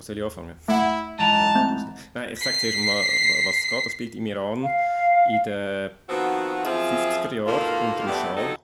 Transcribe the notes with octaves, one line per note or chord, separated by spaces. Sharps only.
A3 E4 E5 F#5
G#2 E3 A5 A#5
A3 C4 G6
B6 C7
F5
D#3 F3 B3 C4 F#4
F#2 F3 C4 F4 G#4 E5
G2 B2 D#3 A#3 F4 A4
G2 E3 G3 A3 B3 G4
G2 F3 F#3 D#4 A4 D#5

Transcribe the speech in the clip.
soll ich anfangen? Ich. Nein, ich sage zuerst mal, was es geht. Das spielt im Iran in den 50er Jahren unter dem Schah.